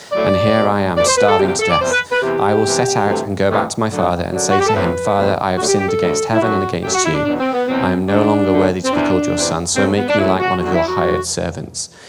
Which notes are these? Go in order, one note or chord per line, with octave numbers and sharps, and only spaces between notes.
A2 F#3 A3 D5
B2 A3
B2 A3 D5
C5
B4
A4
E2 C3 G3 G4
G4
A4
D5
E2 C3 G3 C5
B4
B4
E2 C3 E3 G4
E2 C3 E3
D2 C3 E3 A3
D2 C3 E3 A3
F#2 D3 F#3
F#2 D3 F#3
F#4
G4
A4
E2 C3 F#3 A3 B4
E2 C3 F#3 A3
D2 D3 F#3 A3 F#4
G4
G4
A4
D2 D3 F#3 A3
E4
F#2 F#3 A3 F#4
F#2 F#3 A3 G4
F#4
E4
D4
E2 B2 F#3 D4
C4
B3
E2 B2 F#3 C4
D2 D3 A3 D4
D2 D3 A3
C4
E2 C3 E3 D4
E2 C3 E3
F#2 F#3 A3 C4
B3
D4
F#2 F#3 A3 E4
F#4
E2 D3 F#3 F#4
E4
F#4
D3 F#3